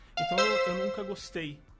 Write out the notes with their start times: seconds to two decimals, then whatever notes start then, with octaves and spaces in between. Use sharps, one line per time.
0.17 F5
0.38 C5 E6 B6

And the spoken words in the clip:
Então eu, eu nunca gostei